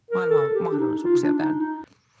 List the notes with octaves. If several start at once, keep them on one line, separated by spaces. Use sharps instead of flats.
A#4
A4
G4
D4
D#4
F4
D4
D#4
D#4